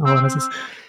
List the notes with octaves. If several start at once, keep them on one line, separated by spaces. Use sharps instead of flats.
C4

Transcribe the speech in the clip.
Aber das ist,